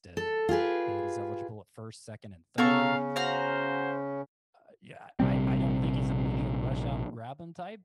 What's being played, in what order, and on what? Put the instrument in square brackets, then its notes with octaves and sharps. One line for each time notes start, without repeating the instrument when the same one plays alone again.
[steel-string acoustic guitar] A4
F4 G4 G#4 B4
[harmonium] C#3 C#4 [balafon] B3 [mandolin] A4 A#5 C#6 [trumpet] F5
[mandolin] F#4 F5 A#5 [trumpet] C5
[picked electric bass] A#1 C3 G3 C4